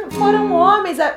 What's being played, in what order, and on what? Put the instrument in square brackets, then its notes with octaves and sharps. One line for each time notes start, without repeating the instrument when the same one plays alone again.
[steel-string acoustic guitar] F2 G#3 D#4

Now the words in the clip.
foram homens.